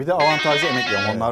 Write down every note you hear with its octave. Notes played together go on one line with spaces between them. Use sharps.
G#4
F#4
D#4
D#4
F#4
F#4
C#4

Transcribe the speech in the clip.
Bir de avantajlı emekli. Onlar